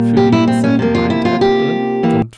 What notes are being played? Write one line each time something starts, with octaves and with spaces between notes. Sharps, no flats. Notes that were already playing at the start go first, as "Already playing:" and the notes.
Already playing: A#2 G3 A#3
G4
E4
C4
C#4
C3 F3 A#3
F4
E4
F4
G4
E3 A#3